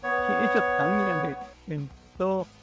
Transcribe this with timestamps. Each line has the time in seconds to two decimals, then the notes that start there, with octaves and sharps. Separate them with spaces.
0.03 B3 C#5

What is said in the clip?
Ellos sabían que empezó